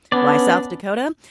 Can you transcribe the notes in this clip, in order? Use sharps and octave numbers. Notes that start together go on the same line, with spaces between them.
B3 C#4 D4 D5